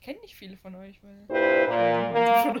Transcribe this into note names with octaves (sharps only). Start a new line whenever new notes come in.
G2 A#2 G3 E4 B4 C5
A#2
A#3